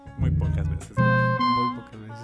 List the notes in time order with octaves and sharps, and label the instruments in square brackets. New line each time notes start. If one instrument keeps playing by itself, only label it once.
[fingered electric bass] A1 E2 D3
[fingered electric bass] B2 F3 G#3 [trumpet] C5
[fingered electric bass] B3 [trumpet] C6